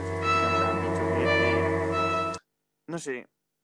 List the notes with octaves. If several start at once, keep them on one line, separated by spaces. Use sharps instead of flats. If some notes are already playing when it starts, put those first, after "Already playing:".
Already playing: F#2 E3
E5
D5
E5